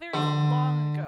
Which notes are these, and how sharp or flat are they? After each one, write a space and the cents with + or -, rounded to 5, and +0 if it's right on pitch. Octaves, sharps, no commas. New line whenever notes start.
D3 +20